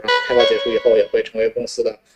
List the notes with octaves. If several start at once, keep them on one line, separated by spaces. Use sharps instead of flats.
B4
C#5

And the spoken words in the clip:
然后开发结束以后，也会成为公司的